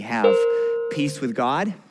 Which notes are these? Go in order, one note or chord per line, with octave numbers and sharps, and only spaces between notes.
A#4 C5